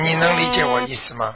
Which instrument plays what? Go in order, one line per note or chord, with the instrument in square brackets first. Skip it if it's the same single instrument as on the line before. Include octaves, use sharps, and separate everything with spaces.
[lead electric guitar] B3